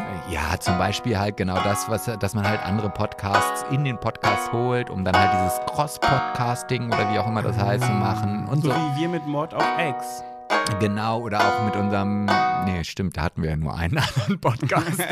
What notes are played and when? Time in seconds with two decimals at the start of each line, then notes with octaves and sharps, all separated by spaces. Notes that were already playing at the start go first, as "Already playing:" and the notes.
Already playing: F3 B3 F4
0.66 B3 F4 B4 D#5
1.56 F#3 C#4 G#4
2.44 D#3 G#3 B3 D#4
3.34 G#3 C#4 F#4 B4 D#5
4.24 B3 F4 A#4 C#5
5.14 G#3 B3 D#4 F#4
6.02 F#3 A#3 D#4
6.92 F3 B3 F#4
7.81 F#3 C#4 F#4
8.70 B3 F#4
8.76 B4
9.60 B3 D#4 F#4 A#4
10.50 G#3 D#4 F#4 A#4 C#5
11.40 B3 F4 B4
12.28 B3 D#4 F#4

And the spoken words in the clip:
Ja, zum Beispiel halt genau das, was, dass man halt andere Podcasts in den Podcast holt, um dann halt dieses Cross-Podcasting oder wie auch immer das heißt zu machen und so. So wie wir mit Mord of X. Genau, oder auch mit unserem, nee, stimmt, da hatten wir ja nur einen anderen Podcast.